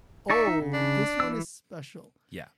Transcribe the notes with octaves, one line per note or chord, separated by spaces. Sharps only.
D#4 D5 E5 C#6
D#4
C#3
D4
E3 E6